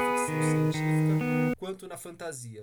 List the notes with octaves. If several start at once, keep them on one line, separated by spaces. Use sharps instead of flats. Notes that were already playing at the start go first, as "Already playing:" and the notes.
Already playing: B3 G#4 B4
D#3
D#3
B3